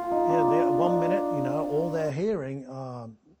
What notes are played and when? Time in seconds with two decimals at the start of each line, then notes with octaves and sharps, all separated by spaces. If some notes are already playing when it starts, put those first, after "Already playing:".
Already playing: F4
0.11 D#4
0.30 D4
0.48 D4
0.79 D#4
0.86 D4